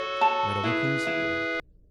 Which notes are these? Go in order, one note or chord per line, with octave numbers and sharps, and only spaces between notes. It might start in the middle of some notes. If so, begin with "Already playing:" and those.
Already playing: F#4 A4 C#5
A5
E4 G#4 B4
E4